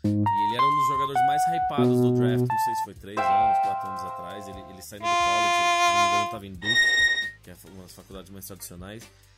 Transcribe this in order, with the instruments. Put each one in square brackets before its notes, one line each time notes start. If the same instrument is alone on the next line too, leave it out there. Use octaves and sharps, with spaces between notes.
[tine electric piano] G#2
A#5
C6
F#5
B2
A5
[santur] C5 E5 F5 G5
[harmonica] F4
[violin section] A#6